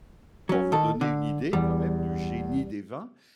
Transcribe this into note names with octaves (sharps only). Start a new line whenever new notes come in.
F#3 C#4
D#3 A4
D3
E2 G3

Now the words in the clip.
pour vous donner une idée quand même du génie des vins.